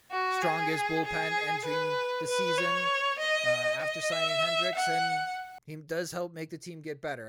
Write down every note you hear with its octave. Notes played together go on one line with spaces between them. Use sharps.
F#4
G#4
G#4
B4
B4
C#5
D#5
D#5
E5
F#5